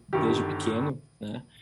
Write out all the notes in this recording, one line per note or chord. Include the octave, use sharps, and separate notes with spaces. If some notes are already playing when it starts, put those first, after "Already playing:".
G1 G2 D#3 G3 G4